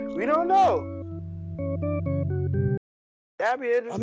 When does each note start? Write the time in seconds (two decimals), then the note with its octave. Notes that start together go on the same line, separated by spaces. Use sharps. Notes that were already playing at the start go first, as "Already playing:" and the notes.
Already playing: A3 C#4 C#5
0.16 E4
0.64 F#2
1.11 E3
1.58 F#2 C#4 C#5
1.82 D4 D5
2.06 C#3 C#4 C#5
2.30 F#4
2.53 B2 G3 G4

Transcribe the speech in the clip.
We don't know. That'd be interesting.